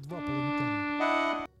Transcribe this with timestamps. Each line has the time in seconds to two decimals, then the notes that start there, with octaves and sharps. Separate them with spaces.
0.15 D4
1.00 E4 D#5 F#5